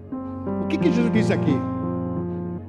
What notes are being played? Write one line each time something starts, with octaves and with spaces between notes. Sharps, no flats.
C4
G3
F3
A#2
C4
F3
F3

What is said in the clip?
O que, que Jesus diz aqui?